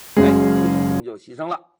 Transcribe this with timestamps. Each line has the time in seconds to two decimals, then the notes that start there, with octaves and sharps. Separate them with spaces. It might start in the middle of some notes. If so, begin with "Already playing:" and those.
0.16 F#1 F#2 C#3 G#3 G#4